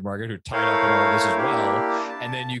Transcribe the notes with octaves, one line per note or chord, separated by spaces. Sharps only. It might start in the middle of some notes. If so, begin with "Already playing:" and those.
A3 E4 A#4 C5 C#5 F5
A#3 D4 E4 G4
A5